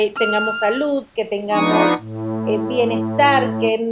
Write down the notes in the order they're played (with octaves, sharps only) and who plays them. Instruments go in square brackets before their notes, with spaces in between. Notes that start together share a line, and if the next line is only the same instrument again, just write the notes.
[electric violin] F6
[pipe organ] F3 B3 D4 D#4 C#6 D#6
A2